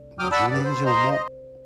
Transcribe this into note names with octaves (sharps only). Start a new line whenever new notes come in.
F#3 G5 D6 D#6 F6
D5 F#5 A5 B5 E6
G2 D5
C5
C5 D#5 A#5 C6
D#5